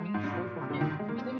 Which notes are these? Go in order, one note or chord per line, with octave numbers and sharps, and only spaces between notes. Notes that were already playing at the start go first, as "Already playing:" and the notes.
Already playing: G#3
G#2
G2
A#2
C3
D3
D#3
G#3
A#3
C4